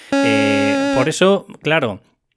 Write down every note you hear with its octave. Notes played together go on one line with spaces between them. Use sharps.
C#4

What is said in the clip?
Eh, por eso, claro,